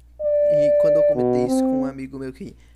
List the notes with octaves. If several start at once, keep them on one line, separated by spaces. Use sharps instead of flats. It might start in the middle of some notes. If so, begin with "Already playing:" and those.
D5
B2
C4